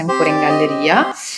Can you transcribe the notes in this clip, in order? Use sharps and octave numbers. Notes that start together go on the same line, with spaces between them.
C4 G4 C5
D5
D#5
D#5
C4 G4 C6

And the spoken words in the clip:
ancora in galleria